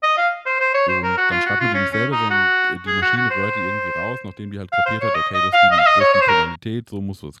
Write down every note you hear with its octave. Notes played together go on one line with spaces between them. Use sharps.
D#5
F5
C5
C5
C#5
C5
A#4
F#4
F4
F#4
F4
C#4
C#4
D#4
F#4
G#4
F#4
F#4
C5
F5
C5
C#5
D#5
D#5
F5
D#5
F5
D#5
C#5
C#5
C5
A#4